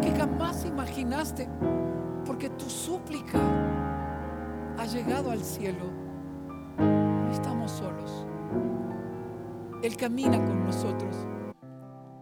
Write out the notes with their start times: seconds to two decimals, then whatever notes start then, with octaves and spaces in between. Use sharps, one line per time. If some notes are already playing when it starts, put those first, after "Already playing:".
Already playing: E1 D#2 C#3 G#3 D#4
1.61 E2 B2 F#3 B3 E4
3.34 D#2 C#3 G#3 D#4 G#4
5.06 F#2 D#3 F#3
6.78 G#2 D#3 G#3 D#4 G#4
8.50 B1 A#2 F#3 A#3 E4
10.23 G#2 F#3 B3 E4 G#4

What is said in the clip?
que jamás imaginaste, porque tu súplica ha llegado al cielo. No estamos solos. Él camina con nosotros.